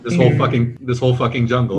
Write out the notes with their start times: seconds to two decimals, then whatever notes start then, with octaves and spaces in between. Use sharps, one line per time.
0.11 F3
0.21 D3
0.30 A#2
0.39 B2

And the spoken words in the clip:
this whole fucking this whole fucking jungle.